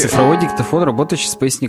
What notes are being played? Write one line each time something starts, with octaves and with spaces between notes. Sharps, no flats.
C#3 G#3 A3 D#4 F#4 G#4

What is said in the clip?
Цифровой диктофон, работающий с поясни